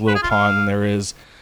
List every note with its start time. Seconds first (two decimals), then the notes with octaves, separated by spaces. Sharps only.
0.08 B4
0.15 G#4
0.23 F4
0.31 F5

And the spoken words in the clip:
little pond than there is